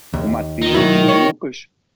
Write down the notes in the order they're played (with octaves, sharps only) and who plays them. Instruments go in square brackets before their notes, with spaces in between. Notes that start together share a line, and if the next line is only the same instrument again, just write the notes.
[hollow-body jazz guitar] D#2
[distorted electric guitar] D#3 D#4
[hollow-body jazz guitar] B2 F#3 E4
C#5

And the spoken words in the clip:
o Matheus e o Lucas.